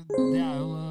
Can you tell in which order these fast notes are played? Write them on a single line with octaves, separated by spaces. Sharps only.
G#4 C5 C4